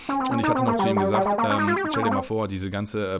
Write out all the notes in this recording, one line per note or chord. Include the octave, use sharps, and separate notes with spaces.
C#4
C4
C#4
D#4
C4
A#3
G3
G3
G3
G#3
A#3
C#4
D#4
F4
G4
D#4
C#4
A#3
C4